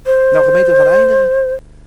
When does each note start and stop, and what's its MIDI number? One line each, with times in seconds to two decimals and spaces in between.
0.06 1.54 72